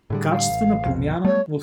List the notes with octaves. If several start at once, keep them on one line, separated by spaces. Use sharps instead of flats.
A2 D3 G3 G#4
F5
A1
B1 F2 B2
G3 A3 B3 C#5